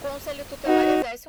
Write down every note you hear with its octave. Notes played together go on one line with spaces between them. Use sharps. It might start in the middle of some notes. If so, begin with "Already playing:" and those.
D#4 F#4